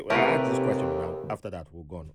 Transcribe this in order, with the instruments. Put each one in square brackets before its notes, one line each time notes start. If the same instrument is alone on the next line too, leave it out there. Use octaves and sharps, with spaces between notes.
[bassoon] D#2 [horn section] C3 [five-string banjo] E3 A3 [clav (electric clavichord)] G4 A#4 B4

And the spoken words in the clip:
Well, I'll ask this question, and I'll, after that we'll go on.